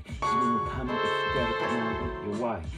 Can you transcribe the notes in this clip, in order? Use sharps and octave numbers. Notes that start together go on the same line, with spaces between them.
D4 F#4 G#4 C#6
G#3 E4 A4 C5
E3 F#3 C#5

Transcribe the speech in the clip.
自分のために生きてるお前は弱い。